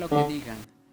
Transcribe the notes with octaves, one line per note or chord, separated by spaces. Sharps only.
D3